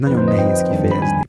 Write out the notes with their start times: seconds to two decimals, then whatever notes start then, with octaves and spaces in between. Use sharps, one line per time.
0.07 F2 D3 F3 C4 D#4 B4
0.17 C5
0.28 D#5
0.39 G5
0.70 F2 D#3 G3 D4
0.91 B5
1.02 G#5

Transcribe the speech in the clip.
nagyon nehéz kifejezni.